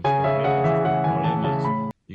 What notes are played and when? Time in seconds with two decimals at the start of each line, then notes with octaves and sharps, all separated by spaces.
0.04 C#3 G#5
0.24 C#3 E5
0.44 C#3 F#5
0.64 E3 E5
0.84 C#3 F#5
1.04 E3 G#5
1.24 E3 A5
1.44 C#3 A5
1.64 A2 B5